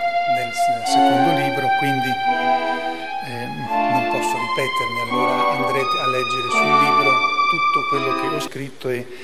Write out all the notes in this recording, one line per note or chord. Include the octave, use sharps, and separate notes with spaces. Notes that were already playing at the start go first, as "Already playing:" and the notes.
Already playing: F5
C#4 F4 A4 F#5
G5
B3 E4 G#4
G#5
A3 D4 F4 A5
C6
B3 D4 G4 C#6
D#6
D#6
A3 D4 F#4 A4 D6
C4 E4 G4 D#6